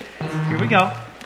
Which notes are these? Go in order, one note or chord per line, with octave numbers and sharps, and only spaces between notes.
D#3
A2
A#2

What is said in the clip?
Here we go.